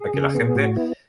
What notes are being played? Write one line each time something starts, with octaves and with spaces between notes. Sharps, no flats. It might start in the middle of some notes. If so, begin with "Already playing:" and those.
Already playing: G#4
C#3
B3
A2 F#4
B3 E4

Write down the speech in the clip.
a que la gente